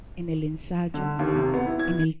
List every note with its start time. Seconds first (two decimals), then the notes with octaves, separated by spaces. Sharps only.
0.94 D3
1.19 D#2
1.35 C3
1.54 B3
1.66 E4
1.79 G#6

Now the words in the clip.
en el ensayo, en el